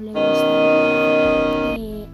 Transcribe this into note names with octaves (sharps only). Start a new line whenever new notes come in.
B2 D#3 C#4 D#5